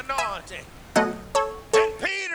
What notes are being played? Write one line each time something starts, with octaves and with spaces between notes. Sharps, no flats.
E5 G#5
B2 F#3 A3 D#5 F#5
A4 C#5
A4 C#5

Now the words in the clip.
anointing, and Peter